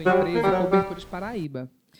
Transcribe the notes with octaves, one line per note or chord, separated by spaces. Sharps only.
F#3
G3
A#3
G3
F#3
G3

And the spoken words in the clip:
uma empresa Cobertores Paraíba,